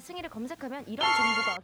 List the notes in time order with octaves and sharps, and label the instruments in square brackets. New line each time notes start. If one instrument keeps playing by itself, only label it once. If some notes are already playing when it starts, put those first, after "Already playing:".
[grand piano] A5 E6 G7 [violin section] C#6 F6 C7